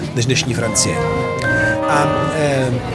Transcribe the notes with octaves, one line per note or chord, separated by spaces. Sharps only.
C5
A#4
G3 D#4 C#5 G6
D4 D#6